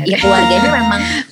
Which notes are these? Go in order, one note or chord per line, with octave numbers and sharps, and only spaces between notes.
E2 A#3 F5 A#5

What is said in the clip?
Ya keluarganya memang